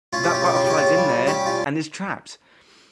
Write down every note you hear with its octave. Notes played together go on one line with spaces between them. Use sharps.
C#4 F4
G4
F4
C#3 G4
F4
C#4 G4
F4
G3
C#4 G4
F4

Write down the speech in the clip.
that butterfly's in there and is trapped.